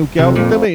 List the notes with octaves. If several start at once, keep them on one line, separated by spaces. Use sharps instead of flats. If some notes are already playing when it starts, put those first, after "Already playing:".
F2 C3 F3
A#2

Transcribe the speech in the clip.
O Kelvin também.